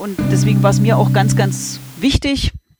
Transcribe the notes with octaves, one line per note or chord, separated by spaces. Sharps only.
C3 G3 D4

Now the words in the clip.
Und deswegen war es mir auch ganz, ganz wichtig,